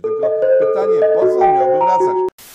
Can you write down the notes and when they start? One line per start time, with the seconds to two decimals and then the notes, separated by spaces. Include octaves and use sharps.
0.04 A4
0.23 D#5
0.42 C5
0.62 A4
0.82 A4
1.02 D#5
1.22 F#4
1.41 G5
1.60 C5
1.81 A#5
2.00 F#4